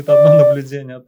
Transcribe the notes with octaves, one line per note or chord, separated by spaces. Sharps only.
D5